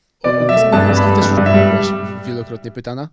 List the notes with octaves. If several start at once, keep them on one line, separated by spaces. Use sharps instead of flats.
B2 D5
B2
E5
A3
G2 A5
G2
B5
G3
G2
G2
E5
G3